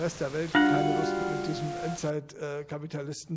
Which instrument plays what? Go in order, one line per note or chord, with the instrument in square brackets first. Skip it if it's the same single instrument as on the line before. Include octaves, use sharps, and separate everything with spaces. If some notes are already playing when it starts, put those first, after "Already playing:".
[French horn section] G3 F#4 [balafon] D4 [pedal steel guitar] F4 F#5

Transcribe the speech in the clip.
Rest der Welt keine Lust mit diesem Endzeitkapitalisten